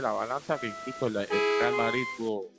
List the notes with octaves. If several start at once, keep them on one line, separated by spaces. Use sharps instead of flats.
E5
E4 G#4
C6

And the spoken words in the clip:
la balanza, que incluso el, Real Madrid pudo